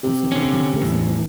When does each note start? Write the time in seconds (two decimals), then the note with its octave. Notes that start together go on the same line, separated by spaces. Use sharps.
0.04 C3
0.32 D3 C#4
0.82 E2 A2